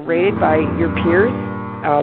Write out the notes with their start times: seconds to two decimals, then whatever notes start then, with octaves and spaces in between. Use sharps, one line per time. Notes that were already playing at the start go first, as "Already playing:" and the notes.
0.05 C3
0.15 A#2
0.25 F2 A2
0.36 G2 A#2
0.47 G2
0.56 F2
0.67 F2
0.81 G2
0.95 G2 A#2
1.09 G2 A#2